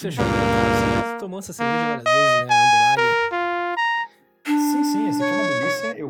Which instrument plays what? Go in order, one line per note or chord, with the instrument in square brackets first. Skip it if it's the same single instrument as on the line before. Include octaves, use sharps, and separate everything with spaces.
[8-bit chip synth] C#2 G2 A#2 [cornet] A#3
[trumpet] A#3
D#5
G#5
A#4
F4
A#5
[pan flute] D4
[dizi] C#5